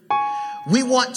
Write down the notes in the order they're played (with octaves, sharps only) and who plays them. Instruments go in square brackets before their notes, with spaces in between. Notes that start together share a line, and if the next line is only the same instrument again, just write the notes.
[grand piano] G#5 C#6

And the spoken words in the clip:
We want